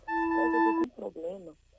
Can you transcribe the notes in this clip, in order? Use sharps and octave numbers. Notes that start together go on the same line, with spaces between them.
E4 A5
A5
A5